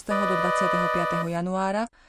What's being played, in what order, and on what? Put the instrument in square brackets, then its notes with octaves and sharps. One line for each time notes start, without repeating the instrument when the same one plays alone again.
[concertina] B4 D5 D#5